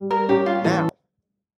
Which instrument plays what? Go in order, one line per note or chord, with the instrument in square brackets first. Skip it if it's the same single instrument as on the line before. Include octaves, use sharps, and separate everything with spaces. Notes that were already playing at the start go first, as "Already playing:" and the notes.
Already playing: [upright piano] G3
[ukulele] A#4
[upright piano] C#4 [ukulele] G4
[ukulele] F4
[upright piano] E3 [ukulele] A4